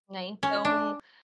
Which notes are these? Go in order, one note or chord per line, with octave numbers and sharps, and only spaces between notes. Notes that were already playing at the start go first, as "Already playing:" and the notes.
C#4
D4